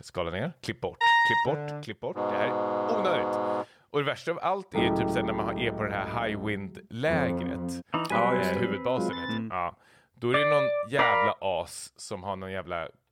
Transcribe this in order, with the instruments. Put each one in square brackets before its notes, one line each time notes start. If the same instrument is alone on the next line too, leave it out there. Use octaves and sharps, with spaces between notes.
[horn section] A#5
D3
[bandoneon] G#2 B2
[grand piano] C#2 A2 A4 [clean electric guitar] F#3 G#3 G4
[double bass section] F2
[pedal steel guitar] E3 D#4
[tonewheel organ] F#3 G3 [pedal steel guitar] C4 B4 G#5
[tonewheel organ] F#3 G#3 F4
A6
[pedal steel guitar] D5
A#4 D5 F5 A#5 B5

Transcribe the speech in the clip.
Skala ner, klipp bort, klipp bort, klipp bort. Det här är onödigt. Och det värsta av allt är ju typ så här när man har- är på det här high wind-lägret. Ja, just Eh, det. huvudbasen heter det. Ja. Då är det någon jävla as som har någon jävla